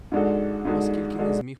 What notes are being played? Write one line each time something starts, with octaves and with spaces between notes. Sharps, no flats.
G#2 G#3 D4 F#4 A4
G#2 G#3 D4 F#4 A4
G#3 D4 F#4 A4